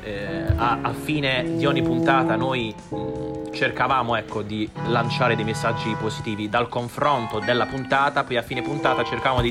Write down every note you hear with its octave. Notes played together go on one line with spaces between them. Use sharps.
E3
C#3 F4
E3
F3
C#2 C3 D#4 A4 C5 G#5
A2 D3 E3 F#3 B4
F5 G#5 A5 C6 C#6
C4 F#6 A#6 D7
E4 G5
A#4 G5 B5 C6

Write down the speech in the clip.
eh, a, a fine di ogni puntata noi mh, cercavamo ecco, di lanciare dei messaggi positivi dal confronto della puntata, poi a fine puntata cercavamo di